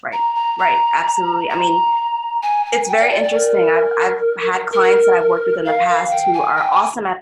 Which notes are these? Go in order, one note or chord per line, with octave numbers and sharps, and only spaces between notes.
A#5
A#5
A#5
A#5
G#5
G#5
G5
D5
D5
D5
A#4
A#4
F5
F5
G5
G#5
G5
G#5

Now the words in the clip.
Right. Right. Absolutely. I mean, it's very interesting. I've I've had clients that I've worked with in the past who are awesome at